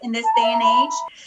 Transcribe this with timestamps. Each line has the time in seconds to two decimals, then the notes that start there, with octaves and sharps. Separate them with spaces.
0.24 A5
0.33 A#5
0.43 E5
0.52 A#5
0.62 B5